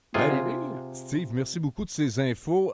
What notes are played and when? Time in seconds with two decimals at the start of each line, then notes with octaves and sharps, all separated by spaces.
0.14 C3 F4 G#4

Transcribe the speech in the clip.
Hey, Ben oui. Steve, merci beaucoup de ces infos.